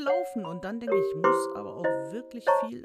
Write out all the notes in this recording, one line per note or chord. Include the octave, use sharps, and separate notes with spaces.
C#5 F#5
B5
G4 A#4 C#5
E4 G4 B4 C5 C6 D6
E4 C5 D#5
C5 C#5 D#5 A5 A#5 C#6